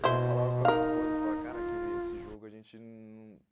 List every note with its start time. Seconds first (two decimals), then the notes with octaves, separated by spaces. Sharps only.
0.04 B2 E4 C5
0.65 D#4 A#4 F5
1.48 F4